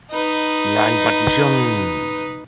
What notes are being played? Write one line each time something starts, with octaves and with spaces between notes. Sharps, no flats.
D#4 B4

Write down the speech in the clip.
la impartición